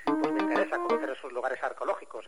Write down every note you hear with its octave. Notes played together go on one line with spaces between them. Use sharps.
D3 D#4
D#3
G3
G#3
F4
A#3 D#4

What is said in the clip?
pues me interesa conocer esos lugares arqueológicos.